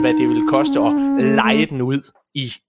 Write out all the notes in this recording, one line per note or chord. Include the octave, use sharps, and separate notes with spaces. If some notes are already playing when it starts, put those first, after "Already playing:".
Already playing: D#4
C#4
D4
C#4
A3
A3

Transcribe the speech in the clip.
hvad det vil koste at lege den ud i